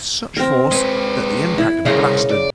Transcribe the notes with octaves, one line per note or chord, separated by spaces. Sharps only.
C4 A#4
G#3 B4
E4
C2 C#3 D#5 F5
D5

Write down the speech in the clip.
such force that the impact blasted